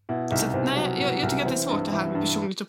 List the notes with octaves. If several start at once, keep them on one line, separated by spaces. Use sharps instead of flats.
B2 E4
C2 D#4
C2 C4
F#3
B2
C2
E3 C4
G2
E3
G2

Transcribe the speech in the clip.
så att, nej, jag, jag tycker att det är svårt det här med personligt och